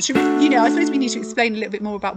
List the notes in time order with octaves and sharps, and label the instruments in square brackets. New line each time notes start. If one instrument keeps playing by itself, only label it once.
[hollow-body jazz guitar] A3 F#4 [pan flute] D4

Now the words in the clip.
Should we you know i suppose we need to explain a little bit more about